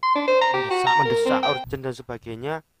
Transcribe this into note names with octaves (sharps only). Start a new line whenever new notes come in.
C6
D4
C5
A#5
G4
F#4
A#5
A#4
C4
G5